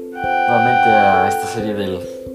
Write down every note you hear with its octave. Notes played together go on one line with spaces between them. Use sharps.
F#5 G5